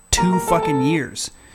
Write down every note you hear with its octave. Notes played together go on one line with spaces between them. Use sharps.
A#2 G3 A#3 A#4 A#5
A#4 A#5
A4 A5
A4 A5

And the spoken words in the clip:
two fucking years